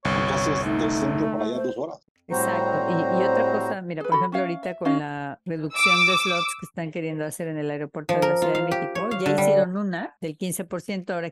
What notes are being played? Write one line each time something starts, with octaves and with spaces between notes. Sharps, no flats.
G1 C2 C#5
A3 D#4
C5
A2 G3 C4 F#4 C5 A#5
G#4 B4
F#4 A4 B5
C#4 E5 F5
E5
C#4 F#4 D#5 F5
D6 E6
F3
A#4
F4
F5
G4
C#5
F5
D3
G3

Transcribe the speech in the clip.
Porque haces del centro para allá dos horas. Exacto. Y, otra cosa, mira, por ejemplo, ahorita con la reducción de slots que están queriendo hacer en el aeropuerto de la Ciudad de México, ya hicieron una del 15%, ahora